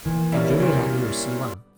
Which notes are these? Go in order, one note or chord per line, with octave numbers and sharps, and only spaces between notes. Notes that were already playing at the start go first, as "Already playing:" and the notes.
A#2 E3
G3 A#3 C#4 E4
E3
A#2 C#3
C3